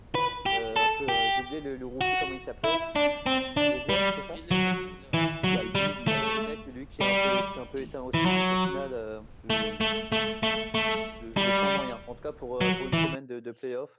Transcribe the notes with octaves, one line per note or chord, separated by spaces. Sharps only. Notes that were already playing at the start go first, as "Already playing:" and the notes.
B4
G4
A4
G4
F#4
E4
D4
C4
D4
G3
F#3
E3
F#3
G3
A3
G3
E3
F#3
A3
A3
A3
A3
A3
G3
F#3
E3